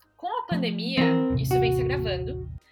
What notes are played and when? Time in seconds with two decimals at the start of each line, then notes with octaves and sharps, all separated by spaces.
0.52 F3 A3
0.97 E3 F3 C4 A#4
1.30 D#1 A1 C3
1.51 F#4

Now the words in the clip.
Com a pandemia, isso vem se agravando,